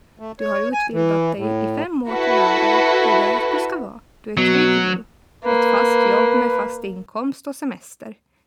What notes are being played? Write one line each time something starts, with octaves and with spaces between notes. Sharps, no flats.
A3
C#5
G#5
E3
A2
E4 F#4 A4 B4
B2 F#3
A#3 B4